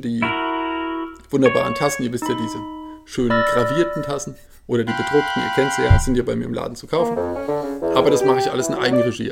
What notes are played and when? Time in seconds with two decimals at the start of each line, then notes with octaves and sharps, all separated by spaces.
0.22 E4 F#4 A#4
1.46 C#5
2.22 D#4 B5
3.30 D5 B5 E6 F6 A6 A#6
4.87 F5 G5 B5 C6 F#6
6.99 A#3
7.16 F2
7.36 C#4
7.48 D3
7.63 C#3
7.81 E2
8.08 B2
8.20 G4
8.59 E3
8.76 F#3
8.93 D5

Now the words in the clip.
Die wunderbaren Tassen, ihr wisst ja diese schönen gravierten Tassen oder die bedruckten, ihr kennt sie ja, sind ja bei mir im Laden zu kaufen. Aber das mache ich alles in Eigenregie.